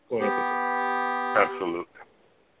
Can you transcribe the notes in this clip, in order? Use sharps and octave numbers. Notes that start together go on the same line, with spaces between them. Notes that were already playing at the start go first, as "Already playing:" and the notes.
B3 G4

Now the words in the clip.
Go ahead, Lisa. Absolutely.